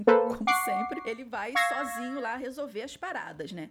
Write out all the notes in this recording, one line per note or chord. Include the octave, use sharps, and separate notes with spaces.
A#3 A4 B4 C5
F#5 C#6 D6 C7
F5 C#6 E6 G#6 A#6 C7